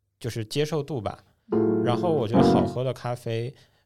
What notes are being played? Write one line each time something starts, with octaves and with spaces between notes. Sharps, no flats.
A2 F#3 A3 F4 G#4
F#2 A2 C#3 F#3 A#3 B3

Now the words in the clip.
就是接受度吧。嗯然后我觉得好喝的咖啡，